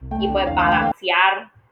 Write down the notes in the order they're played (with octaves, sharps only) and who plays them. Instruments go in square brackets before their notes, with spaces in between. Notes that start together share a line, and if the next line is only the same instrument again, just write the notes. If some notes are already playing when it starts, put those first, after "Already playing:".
Already playing: [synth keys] C2
[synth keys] A3 [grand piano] G5
[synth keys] D3
[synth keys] E2 [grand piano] F5
[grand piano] F5
[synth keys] A3
[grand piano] G5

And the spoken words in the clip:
y pues balancear